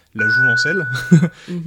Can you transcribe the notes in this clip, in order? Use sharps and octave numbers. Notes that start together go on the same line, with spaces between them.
F#6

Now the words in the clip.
la jouvencelle, Mhm.